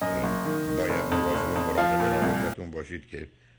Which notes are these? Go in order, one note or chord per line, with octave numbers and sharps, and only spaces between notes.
F#2 D#5
F#1
D#3
D#3
F1
F2
F1
F2
F3 F5
A#2
C2